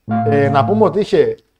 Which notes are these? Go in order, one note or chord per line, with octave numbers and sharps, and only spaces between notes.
A2 A3 F5